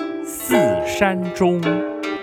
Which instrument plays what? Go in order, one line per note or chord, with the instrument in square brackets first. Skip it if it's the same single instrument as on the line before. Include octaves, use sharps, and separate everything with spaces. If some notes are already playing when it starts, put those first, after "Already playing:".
Already playing: [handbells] D#4 G4
F4 G#4 D#5 G#5
D#4 G#4 D5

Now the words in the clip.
四山中。